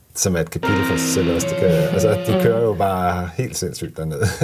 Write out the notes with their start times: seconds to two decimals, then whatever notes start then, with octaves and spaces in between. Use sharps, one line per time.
0.63 E3 C4 A#4
1.42 F3 C#5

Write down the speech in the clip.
som er et kapitel for sig selv også. Det kan, altså, de mm. kører jo bare helt sindssygt dernede.